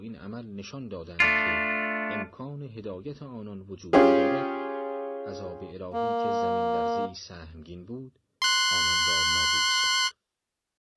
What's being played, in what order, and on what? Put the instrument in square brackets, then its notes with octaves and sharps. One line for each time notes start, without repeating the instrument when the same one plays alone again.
[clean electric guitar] A3 D4 F4
[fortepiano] C#4 F4 G4 G#4
[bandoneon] A#3
[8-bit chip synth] C6 F#6